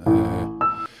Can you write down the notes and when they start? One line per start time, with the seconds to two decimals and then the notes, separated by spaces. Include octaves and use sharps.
0.06 A1
0.61 E6